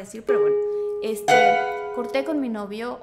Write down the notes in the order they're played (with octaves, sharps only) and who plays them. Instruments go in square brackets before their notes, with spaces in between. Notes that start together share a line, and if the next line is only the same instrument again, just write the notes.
[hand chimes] G#4
[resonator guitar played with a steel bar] B4 F5 F#5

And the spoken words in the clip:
decir, pero bueno, este, corté con mi novio